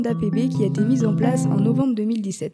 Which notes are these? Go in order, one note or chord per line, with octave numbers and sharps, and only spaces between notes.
E3
C4
C#3
A3
E3
C4
C#3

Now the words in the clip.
d'APB qui a été mise en place en novembre 2017.